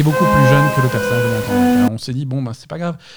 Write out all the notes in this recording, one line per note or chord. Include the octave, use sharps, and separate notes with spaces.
G#3 C5
B4
B3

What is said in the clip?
est beaucoup plus jeune que le personnage de Nathan Drake. Alors on s'est dit bon bah c'est pas grave,